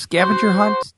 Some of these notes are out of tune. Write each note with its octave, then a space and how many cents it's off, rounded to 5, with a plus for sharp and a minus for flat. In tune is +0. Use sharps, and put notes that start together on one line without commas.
F#4 +20 C5 +0